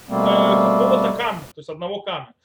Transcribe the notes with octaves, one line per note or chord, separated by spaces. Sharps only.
B2 G3 A3 A#3 C4